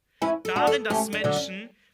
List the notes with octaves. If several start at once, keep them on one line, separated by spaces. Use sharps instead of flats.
C#4 E4 B4
A4
D4 F#4
A4
A3 C#4 G4
D4
D3 F#3
C#4